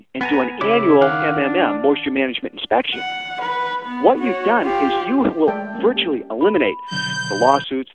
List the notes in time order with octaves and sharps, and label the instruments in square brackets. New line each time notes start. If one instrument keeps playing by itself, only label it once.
[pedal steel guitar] B3 G#5 A#5
C#3 E4 C#5 D6
D#3 F5 F#5 D6
D4
[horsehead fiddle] F#5
B4
B3
F#4 C#5
F4 G4
[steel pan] G#3 A3 D5 E5 G5 A5
A#3 C#4
G4
[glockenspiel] B5
[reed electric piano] B2 D3 F#3 [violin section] G6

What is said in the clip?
and do an annual MMM, moisture management inspection, what you've done is you will virtually eliminate the lawsuits,